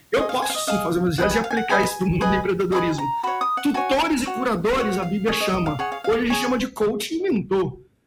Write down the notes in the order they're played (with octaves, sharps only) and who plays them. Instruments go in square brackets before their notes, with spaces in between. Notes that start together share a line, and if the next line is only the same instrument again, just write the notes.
[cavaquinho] G#4 D#5 F5
F5
G#5
F5
D#5
G#4 D#5 F5
G#4 B4 D#5 F#5
G#5
F5
G#5
F#5
G#4 B4 D#5 G#5
G#4 B4 D#5 G#5
G#4 B4 D#5 G#5
A#5
F#4 C#5 B5
D#6
F#5
F#4 C#5 G#5
F#4 C#5
F#4 C#5 F#5
F5
G#4 D#5
C#5
D#5
D#5
F5
G#4 C#5 F#5
F5
F5
G#4 C#5 G#5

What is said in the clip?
Eu posso sim fazer uma exegese e aplicar isso para o mundo do empreendedorismo. Tutores e curadores a Bíblia chama. Hoje a gente chama de coach e mentor.